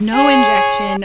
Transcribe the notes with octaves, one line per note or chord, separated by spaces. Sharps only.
G#4 C#5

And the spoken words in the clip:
no injection